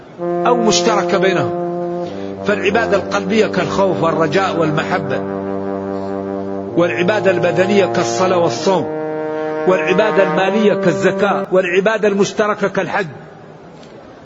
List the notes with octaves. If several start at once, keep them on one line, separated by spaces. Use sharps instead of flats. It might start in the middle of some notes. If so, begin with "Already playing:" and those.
F3
G2
G2
F2
G2
A#2
D#3
G3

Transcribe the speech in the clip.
أو مشتركة بينهم. فالعبادة القلبية كالخوف والرجاء والمحبة والعبادة البدنية كالصلاة والصوم. والعبادة المالية كالزكاة والعبادة المشتركة كالحج.